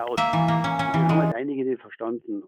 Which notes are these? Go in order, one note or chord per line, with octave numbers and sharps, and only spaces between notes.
A#3 E5
E3
A#3
C#4
C#4
E3
G#3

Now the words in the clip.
aus. Und das haben halt einige nicht verstanden.